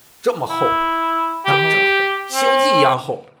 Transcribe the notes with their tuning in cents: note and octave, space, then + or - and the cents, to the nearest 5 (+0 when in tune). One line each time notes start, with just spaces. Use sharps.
E4 -5
G4 +0
C4 +45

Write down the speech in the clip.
这么厚，然后这厚，《西游记》一样厚，